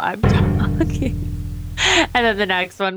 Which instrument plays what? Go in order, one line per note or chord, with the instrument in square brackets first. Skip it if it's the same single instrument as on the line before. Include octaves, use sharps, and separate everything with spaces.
[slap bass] E1 G2 D3